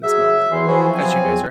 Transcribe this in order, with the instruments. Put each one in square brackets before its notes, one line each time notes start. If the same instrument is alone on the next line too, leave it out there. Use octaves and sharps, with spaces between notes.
[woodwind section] F#3 G#4 [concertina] E5
[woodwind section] E2 C6 [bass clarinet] E3
[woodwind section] F3 [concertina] E4 F#4 G#4
[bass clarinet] F#3 [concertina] C4 G#5
[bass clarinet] E2